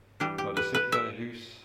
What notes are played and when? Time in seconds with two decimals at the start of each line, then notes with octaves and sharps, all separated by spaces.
0.20 E3 G3 D4 G4
0.38 G4
0.57 B4
0.75 B4
0.92 E5